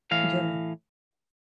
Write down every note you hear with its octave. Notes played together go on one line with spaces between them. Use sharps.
A2 E3 F5